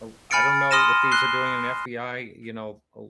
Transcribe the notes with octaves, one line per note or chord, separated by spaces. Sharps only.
G#5 B5 F6 A6 C#7 D7
C6 D#6 F6 A#6 D#7 E7
F#6 C7 G7